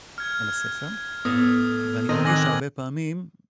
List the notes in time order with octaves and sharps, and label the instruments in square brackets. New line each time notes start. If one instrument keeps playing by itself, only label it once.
[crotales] F6 G#6
[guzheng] A2 [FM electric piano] B3 [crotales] D#6
[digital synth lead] D#3 [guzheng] C4 D4 D#5
[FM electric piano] G#5 D6 F#6 [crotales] G#6 A#6 F#7